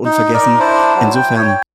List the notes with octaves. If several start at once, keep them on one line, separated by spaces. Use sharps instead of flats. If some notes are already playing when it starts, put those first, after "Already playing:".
D#4
A#4 D5
D4 E4 C5
F#3
G5
C#5 G5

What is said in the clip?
unvergessen. Insofern